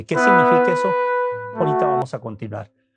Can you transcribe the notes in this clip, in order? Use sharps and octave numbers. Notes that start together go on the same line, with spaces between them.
B3 E4 B4
A3 F#4